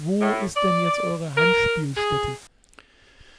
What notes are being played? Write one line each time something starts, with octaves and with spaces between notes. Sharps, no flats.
A2
D5
A#4
G#4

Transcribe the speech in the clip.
Wo ist denn jetzt eure Heimspielstätte?